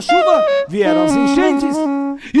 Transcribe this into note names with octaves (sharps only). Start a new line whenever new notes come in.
F5
D#5
D#5
C#5
D#4
C#4
C#4
D#4
C#4
C#4
D#4
C#4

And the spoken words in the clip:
chuva, vieram as enchentes, e